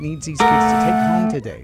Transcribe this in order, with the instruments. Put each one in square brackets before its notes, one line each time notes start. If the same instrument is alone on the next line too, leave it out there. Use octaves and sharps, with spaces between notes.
[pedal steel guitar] A3 A4 D6 [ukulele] A#4 [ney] F#5